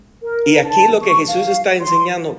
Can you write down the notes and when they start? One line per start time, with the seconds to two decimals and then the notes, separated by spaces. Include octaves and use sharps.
0.23 A#4
0.64 A5
1.02 C#6
1.27 F5
1.80 C6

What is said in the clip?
Y aquí lo que Jesús está enseñando,